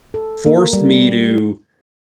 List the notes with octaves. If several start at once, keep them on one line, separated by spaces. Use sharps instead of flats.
A4
A#3
G3